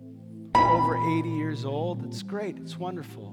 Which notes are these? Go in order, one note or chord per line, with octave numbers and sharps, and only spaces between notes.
A#2 B5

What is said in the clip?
over 80 years old. It's great, it's wonderful.